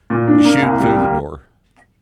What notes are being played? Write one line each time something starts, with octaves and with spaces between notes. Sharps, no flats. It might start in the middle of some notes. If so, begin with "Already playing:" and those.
A#2
D4
A#3
C2
G3
A#3